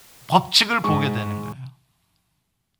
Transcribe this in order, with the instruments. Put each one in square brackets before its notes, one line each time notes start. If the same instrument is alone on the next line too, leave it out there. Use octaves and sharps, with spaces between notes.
[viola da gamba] G#2 [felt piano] G#3 C#6